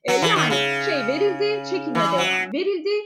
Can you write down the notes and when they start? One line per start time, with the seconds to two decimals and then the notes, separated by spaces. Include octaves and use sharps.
0.08 F#3
0.22 E3
0.36 D#3
0.50 C#3
1.95 E3
2.18 F#3